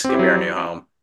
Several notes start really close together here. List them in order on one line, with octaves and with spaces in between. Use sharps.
C4 G4 E4 F#3